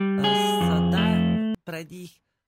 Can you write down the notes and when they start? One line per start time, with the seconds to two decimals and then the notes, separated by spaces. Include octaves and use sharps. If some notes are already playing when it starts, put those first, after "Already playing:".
Already playing: G3
0.24 G#4
0.61 F2
0.97 A3